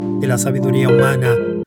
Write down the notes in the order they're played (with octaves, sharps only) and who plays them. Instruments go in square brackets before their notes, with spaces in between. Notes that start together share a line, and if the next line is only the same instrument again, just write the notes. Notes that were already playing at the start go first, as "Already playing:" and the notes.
Already playing: [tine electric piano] A#2 G3 D4 F4
A#2
G3 D4 F4
[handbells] A#4
[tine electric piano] G2 [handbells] C5
[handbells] A#4
[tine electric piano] F3 G#3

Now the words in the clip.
de la sabiduría humana